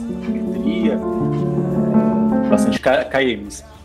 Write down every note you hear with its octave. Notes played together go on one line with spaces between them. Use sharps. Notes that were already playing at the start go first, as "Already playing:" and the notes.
Already playing: A#3
F#3
A3
F#3
A3
A3
F4
D3
F#3
F#3
A3
A3
A3
C4
G#3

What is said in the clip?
Altimetria, é, bastante KMs.